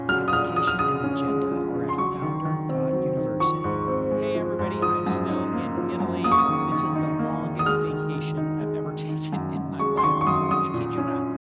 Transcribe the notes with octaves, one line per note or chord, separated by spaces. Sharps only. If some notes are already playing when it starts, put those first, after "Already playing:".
Already playing: A#2 C#4 F4
F#3 F6
D#6
A#2 F6
F3 D#6
F6
C#3 D#6
C#4
G#3
F3
C#3
C6
F#3 C#6
D#3
D#3
C4
F#3
D#3
F3 C#6
G#2
C4
G#3
F3
G#2
F3 D#6
F#2
D#4
A#3
F3
F#2
A#3 D#6
C#6
D#6
D#3
D#3
D#4
A#3
D#3
D#6
G#3 F6
D#3
D#3
D#4
G#3
D#3
D#3
F#2
F#2
G#3 C#6
C6
D#3 C#6
C#6
F#2 D#6
F#3 D#6
A#2
C#4